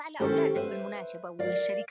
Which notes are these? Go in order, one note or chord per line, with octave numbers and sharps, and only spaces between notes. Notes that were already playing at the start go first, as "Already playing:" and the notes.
D#3 C#4 E4 G4 A4 C5
B4 C5 E5
A#4 D5 F5